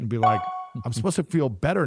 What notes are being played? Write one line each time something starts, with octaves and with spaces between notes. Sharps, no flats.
F#5 C#6